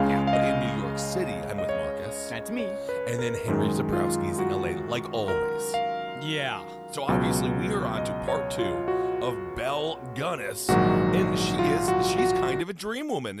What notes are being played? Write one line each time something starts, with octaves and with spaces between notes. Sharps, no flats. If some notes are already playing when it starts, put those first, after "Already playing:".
Already playing: C#2 C#3 G#3 F5
F5
D#5
D#5
C#5
C#5
B4
A#4
F#2 D#3 G#3
F4
F#4
A#4
F5
C#2 B2 F#3
D#5
C#5
F4
F#4
A#1 G#2 D#3 F#3 F#4
F4
F#4
F#4